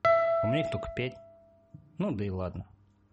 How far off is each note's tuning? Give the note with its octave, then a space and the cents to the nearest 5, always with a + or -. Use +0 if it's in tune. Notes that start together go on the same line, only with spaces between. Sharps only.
E5 +15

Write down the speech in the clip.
А у меня их только 5. Ну да и ладно.